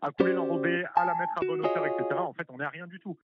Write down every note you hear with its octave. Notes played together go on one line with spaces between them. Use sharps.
C#4 F#4 G4 C5 D5
G#5 A5
F#4
F4 F#4 G#4 C#5 D#5